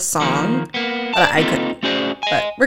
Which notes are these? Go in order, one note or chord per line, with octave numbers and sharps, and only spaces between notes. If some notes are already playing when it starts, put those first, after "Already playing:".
D#3 F3 A#3
A#3 B3
D5 A5
A#3 C4 D#4 F4 A4 B4
A3 C#4 F#4 G#4 C5 D5
D#5 G#5